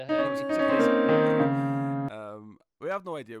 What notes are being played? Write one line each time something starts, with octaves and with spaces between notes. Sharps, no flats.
D#4
C#4
D#4
C#4
C4
A#3
D#3
C#3